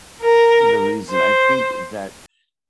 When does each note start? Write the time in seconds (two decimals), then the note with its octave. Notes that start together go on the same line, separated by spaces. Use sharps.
0.21 A#4
1.10 C5